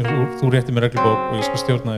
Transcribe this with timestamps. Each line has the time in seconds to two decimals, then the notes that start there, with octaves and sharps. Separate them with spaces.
0.05 A#3 F#4
0.97 C#3 F#3 C4
1.39 C#4 G#4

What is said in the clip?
þú, þú rétti mér reglubók og ég skal stjórna